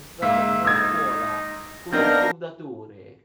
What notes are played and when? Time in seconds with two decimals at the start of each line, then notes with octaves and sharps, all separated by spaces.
0.22 G#2 A#3 E5 F5 B6
0.65 D#4 E6 G#6
1.93 B3 C4 D4 D#4 A#4 F5 G6 A#6